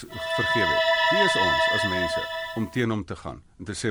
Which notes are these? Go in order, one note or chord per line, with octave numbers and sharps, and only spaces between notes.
E5 B5 A6